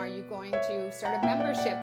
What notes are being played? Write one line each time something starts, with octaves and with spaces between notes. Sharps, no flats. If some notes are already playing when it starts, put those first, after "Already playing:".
Already playing: B2 B4 D5
C#5 E5
F#5 A#5
A#2 E5 G5
D5 F#5
D5 F#5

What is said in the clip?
Are you going to start a membership?